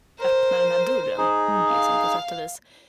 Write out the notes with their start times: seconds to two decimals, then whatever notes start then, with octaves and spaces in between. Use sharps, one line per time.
0.19 A#4 C5
1.18 D#4 G#4
1.69 F5